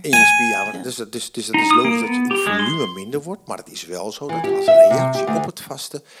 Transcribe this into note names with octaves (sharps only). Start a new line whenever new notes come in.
G#5
D#4
D#6
A#3
B3
G4
G#3
C6
E3
G4
E5
C3
G4
D2